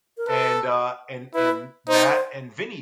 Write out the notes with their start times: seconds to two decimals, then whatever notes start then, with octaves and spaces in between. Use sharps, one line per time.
0.17 A#4
0.27 A4 B4
1.34 E4 B4
1.88 D#4 C5